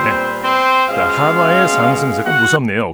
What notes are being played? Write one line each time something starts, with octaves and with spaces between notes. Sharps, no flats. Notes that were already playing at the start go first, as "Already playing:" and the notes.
Already playing: A#2 G3 B3 C4 C5
C4 C5
B2 G#3 C#4 F4 F5
F#4 F#5